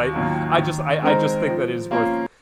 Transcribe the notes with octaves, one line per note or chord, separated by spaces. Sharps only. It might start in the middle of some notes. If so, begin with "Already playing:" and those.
Already playing: D#2
D#3 F#3 A#3 F4
D#3
G#3 C4 D#4 A#4
F3
A#3 C#4 F4